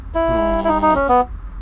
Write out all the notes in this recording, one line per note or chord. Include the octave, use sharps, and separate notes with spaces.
E4
E4
D#4
D#4
C#4
B3